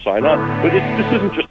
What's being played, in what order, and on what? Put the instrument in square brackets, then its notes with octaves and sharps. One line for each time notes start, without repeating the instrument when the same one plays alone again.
[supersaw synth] A2 D3 B3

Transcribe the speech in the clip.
sign on. But it's, this isn't just